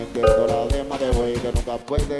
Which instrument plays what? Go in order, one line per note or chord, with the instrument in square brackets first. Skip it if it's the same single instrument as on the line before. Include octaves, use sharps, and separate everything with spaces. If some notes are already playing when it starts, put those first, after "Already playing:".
[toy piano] A4 A#4 C5 C#5 G5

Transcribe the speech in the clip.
entiendo la dema de voy que nunca puede